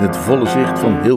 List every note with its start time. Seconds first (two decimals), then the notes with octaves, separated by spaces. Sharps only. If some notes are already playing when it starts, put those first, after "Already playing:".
Already playing: F3 F5
0.09 G#1
0.27 G#1
0.45 F3 F#5
0.64 G#1
0.83 D3